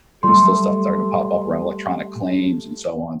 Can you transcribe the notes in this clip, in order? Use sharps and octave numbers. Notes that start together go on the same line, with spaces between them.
G3 A3 C6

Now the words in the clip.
there was still stuff starting to pop up around electronic claims and so on.